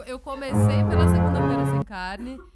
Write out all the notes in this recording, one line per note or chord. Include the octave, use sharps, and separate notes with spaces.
G#2
F2
C#3